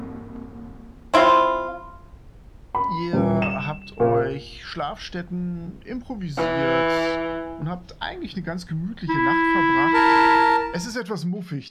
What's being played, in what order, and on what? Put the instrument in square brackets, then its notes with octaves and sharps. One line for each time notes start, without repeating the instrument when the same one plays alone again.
[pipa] C4 E4 F4
[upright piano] B5
D#1
E7
A#2
[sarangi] E3
[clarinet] E4
[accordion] A#4 A5